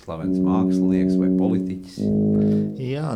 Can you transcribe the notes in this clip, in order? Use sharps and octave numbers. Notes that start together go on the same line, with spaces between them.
F#2
G#1